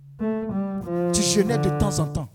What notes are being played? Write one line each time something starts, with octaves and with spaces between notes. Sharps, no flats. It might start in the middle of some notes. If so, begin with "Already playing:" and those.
A3
G3
F3
D3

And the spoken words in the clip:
Tu jeûnais de temps en temps.